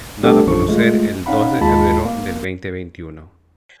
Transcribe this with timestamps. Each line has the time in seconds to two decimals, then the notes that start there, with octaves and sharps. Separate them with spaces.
0.24 G3 A3 B3 D4 G4 A4
0.47 A#1 F#2 D3 F3 C#6
0.69 G#3 A3 F4
1.26 C#4 D#4 F5 F#5 B5
1.61 D#2 G#3 F4 A5 B5
2.05 A#3